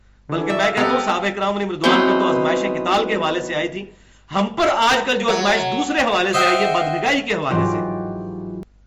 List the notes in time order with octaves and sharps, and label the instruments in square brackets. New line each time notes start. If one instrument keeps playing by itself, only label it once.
[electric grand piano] D3 E3
[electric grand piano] D5 [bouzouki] E5
[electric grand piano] F5
[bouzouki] B3 A4 A#4 [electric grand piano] C4 G4
[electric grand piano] G5
[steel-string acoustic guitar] E3 F#3 B3 C4 D#4
[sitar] F#3
[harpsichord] C5 D#5 E5 F#5 G5 C6
[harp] G#2 E3 F#3 F4 G4 D6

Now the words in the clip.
بلکہ میں کہتا ہوں صحابہ کرام علی مردوان پہ تو ازمائشیں کتال کے حوالے سے آئی تھی۔ ہم پر آج کل جو ازمائش دوسرے حوالے سے آئی ہے بدنگاہی کے حوالے سے،